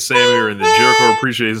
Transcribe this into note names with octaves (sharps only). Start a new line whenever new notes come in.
B4
A4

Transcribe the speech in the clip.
Sammy are in the Jericho Appreciation